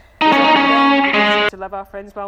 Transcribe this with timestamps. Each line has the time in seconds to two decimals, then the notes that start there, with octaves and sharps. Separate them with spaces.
0.22 D#4
0.32 C#4
0.44 D#4
0.57 C#4
1.14 G#3